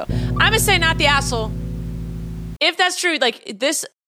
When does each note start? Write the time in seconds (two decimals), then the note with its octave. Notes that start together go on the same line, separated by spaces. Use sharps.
0.09 A1 B2